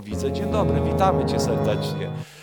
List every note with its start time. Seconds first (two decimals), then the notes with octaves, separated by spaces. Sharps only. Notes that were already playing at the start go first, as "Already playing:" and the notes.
0.11 F2 C#3 F3 A3
0.52 E2 G#2 B2 D#3
1.52 B4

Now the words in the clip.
widzę. Dzień dobry, witamy cię serdecznie.